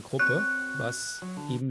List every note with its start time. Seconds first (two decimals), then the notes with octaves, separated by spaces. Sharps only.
0.19 C4 F#4 C#5 F#6
1.22 F#3
1.37 D3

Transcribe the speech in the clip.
Gruppe, was eben